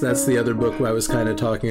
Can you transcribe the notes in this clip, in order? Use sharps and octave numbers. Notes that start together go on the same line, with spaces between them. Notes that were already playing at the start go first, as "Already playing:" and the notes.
Already playing: D#4
C#4
D#4
D#4